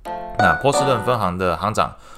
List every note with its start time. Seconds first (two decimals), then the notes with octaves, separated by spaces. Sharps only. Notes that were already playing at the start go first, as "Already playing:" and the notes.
0.06 F3 A3
0.39 F#5
0.73 F#3 B3 D4 D5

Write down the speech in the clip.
那波士顿分行的行长